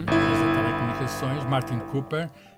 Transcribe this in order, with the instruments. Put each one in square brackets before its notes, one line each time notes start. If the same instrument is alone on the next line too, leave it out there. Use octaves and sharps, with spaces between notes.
[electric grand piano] G1 E4